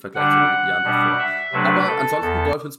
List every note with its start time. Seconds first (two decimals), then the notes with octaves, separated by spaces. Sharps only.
0.15 D3 G3 D4 F#5
0.83 B2 G3 D4
1.18 E5
1.52 C3 F#3 A3 D4 B4
1.87 A4
2.21 E2 A4